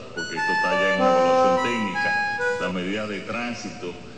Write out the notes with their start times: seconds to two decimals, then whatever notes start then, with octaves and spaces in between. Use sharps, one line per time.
0.17 F#6
0.37 A5
0.71 D5
0.99 C4
1.57 B5
1.95 G#5
2.39 B4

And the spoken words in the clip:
porque esto está ya en una evaluación técnica, las medidas de tránsito